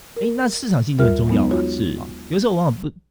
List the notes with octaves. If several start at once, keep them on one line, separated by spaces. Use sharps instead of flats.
A#4
D#2 G3 F4 A#4 E5 F6
F#3 G#3 B3 D#4
F4 F#4 C#5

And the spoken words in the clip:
哎、那市场性就很重要了。是啊，有时候往往不